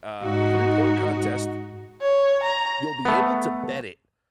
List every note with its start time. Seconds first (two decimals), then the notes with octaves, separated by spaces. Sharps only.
0.22 G#2 D#4 F#4
2.02 C#5
2.44 A#5
3.05 A3 B3